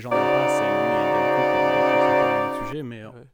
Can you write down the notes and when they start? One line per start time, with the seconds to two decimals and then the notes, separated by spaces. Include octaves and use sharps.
0.12 C#3 D#4 F#4 C5 D5